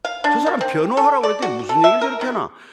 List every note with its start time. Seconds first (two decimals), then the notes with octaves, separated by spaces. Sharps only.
0.05 F5
0.24 D4
0.46 A#3
0.61 C4
0.97 A4
1.23 D5
1.42 F#4
1.69 A4
1.84 E5
2.01 A#4
2.21 D#3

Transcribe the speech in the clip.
저 사람 변호하라고 그랬더니 무슨 얘기를 저렇게 하나?